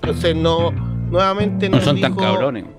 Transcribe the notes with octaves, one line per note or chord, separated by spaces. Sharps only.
E2 B2 F3
G2 C3 G3
A#1
A2 F#3 G3 A3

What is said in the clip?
Entonces no nuevamente No son tan cabrones.